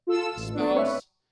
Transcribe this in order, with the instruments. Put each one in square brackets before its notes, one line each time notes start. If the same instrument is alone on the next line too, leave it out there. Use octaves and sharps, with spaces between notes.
[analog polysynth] F4 A4 E6
A1
A3 B3 D4
[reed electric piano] C4 C#5 E5 [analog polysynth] B4